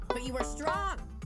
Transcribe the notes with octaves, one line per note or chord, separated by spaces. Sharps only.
B4
D3
D#4